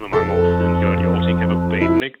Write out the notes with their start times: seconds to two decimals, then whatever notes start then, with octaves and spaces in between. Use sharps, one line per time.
0.13 F2 A4
1.81 E4